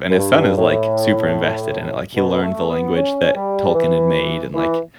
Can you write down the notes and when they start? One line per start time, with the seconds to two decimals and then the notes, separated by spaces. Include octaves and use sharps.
0.10 F#2
0.17 G2
0.57 A2
2.15 B2
2.42 A3
2.68 B3
2.94 C#4
3.34 G3
3.74 E3
4.54 E3